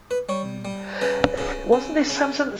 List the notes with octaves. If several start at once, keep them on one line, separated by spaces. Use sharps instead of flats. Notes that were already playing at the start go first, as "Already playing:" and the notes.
B4
G3 C#5
G3
C#3 B4
C#3
C#3
C#3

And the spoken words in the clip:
Mm. Wasn't this Samson that